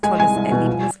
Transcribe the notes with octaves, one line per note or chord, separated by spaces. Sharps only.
G#3 G#5
C2 G#5
C2
B2
F3